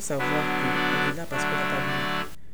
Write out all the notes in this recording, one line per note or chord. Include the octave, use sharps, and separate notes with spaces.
D3 F#3 B3 D4 B4
D5
D3 F#3 A3 D4
D5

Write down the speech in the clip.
savoir qu'on est là parce qu'on n'a pas mieux.